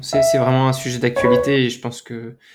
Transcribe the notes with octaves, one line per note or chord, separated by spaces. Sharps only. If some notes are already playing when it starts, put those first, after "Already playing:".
E5
C#5
B4
C#5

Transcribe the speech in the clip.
C'est vraiment un sujet d'actualité et je pense que